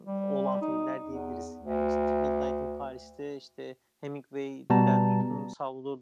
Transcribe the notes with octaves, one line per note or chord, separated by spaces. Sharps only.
G3
D#4
E2
D2
B2 G3 B3 A5 A#5